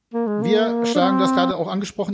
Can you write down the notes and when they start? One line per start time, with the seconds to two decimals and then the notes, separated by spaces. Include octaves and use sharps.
0.14 A#3
0.27 G#3
0.42 A#3
0.95 D4
1.00 C4